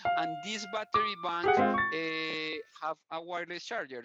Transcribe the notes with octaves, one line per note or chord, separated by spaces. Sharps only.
F5
D6
G4 G#4 F#5
G#3 C4 F4
C#6 A6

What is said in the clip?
and this battery bank uh, have a wireless charger.